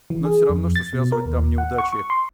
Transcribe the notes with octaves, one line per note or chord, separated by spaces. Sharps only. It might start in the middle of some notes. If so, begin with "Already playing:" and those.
E3
G#4
F2
A6
B2
A#4
D#2
F#5
C#6
C#6
C6